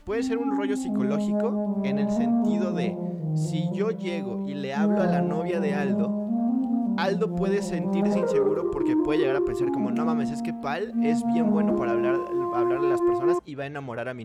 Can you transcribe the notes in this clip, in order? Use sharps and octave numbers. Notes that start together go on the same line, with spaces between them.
C4
C#4
C4
G#3
G3
G#3
A#3
G#3
F3
G3
F3
F3
D#3
F3
G3
G3
G#3
F3
F3
G3
G#3
A#3
C4
A#3
G3
F3
F3
G3
G3
F3
G3
G#3
C5
A#4
G#4
G4
G4
F4
D#4
F4
G4
F4
C#4
G#3
A#3
A#3
A#3
G#3
F4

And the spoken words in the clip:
Puede ser un rollo psicológico en el sentido de si yo llego y le hablo a la novia de Aldo, Aldo puede sentirse inseguro porque puede llegar a pensar como, no mames, es que Pal es bien bueno para hablar, hablarle a las personas y va a enamorar a mi